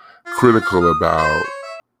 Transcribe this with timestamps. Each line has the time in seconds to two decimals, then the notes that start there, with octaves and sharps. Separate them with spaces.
0.26 F4
0.62 F5
0.81 D#6
1.02 F#4
1.18 C5
1.44 C#5
1.63 E5